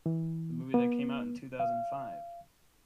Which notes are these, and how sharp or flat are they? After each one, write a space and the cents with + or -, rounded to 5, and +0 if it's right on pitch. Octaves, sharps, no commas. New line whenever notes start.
E3 -15
B3 -40
F5 -25